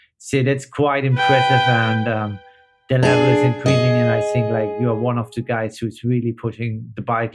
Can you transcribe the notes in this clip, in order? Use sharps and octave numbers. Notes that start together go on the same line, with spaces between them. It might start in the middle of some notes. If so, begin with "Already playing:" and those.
B4 G5
D4 G#4
G#4 D#5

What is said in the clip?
So that's quite impressive. And um, the level is increasing. And I think like you are one of the guys who's really pushing the bike